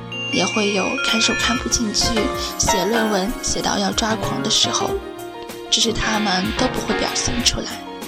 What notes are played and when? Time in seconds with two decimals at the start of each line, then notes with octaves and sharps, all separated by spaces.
0.12 F7
0.33 D7
0.54 D#7
0.78 D#7
0.98 F6
1.15 D#7
1.30 A6
1.44 E6
2.01 F4 C5
2.16 F4 G#4 D5
2.67 G#3 E5 A#5
2.93 E3 D4 G5
4.10 G3
4.23 C#3
4.64 F4
4.80 G4
5.87 A#2 F3
6.02 E3 F4 G4 C#5 G5
6.57 E2 C#3 A#3 D#4 G#5
6.90 D3 C4 C#4 F#4 G#4 A#4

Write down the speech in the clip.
也会有看书看不进去、写论文写到要抓狂的时候，只是他们都不会表现出来，